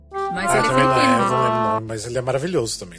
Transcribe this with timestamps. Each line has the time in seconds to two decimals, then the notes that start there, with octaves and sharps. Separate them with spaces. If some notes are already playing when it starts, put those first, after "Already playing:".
0.14 G4
0.43 F4
0.57 D4
0.71 C4
1.18 G3
1.30 A3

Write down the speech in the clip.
Mas Ah, ele é também não filipino. é, eu não lembro o nome, mas ele é maravilhoso também.